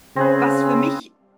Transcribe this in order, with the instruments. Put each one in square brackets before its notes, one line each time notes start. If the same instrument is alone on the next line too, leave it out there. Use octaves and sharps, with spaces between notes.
[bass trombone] C#3 [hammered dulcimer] C4 G#4 B4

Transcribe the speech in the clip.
was für mich